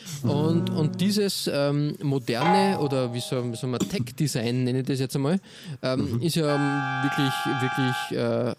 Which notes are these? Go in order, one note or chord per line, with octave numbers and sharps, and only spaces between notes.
A#2 F#3
G3 G#3
F5 G5 G#5 D6 E6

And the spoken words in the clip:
Und, und dieses ähm, moderne oder wie soll, wie soll man Tech-Design nenne ich das jetzt einmal, ähm, mhm. ist ja wirklich, wirklich äh,